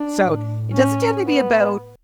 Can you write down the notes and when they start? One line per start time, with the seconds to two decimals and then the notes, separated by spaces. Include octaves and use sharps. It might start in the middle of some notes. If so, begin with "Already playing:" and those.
Already playing: D4
0.21 A2
0.73 C#4
1.26 B3